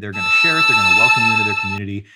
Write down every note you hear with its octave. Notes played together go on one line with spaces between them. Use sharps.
A5 E6